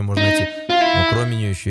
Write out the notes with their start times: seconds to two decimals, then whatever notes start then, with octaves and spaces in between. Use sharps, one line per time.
0.17 D#4
0.70 F4
0.81 E4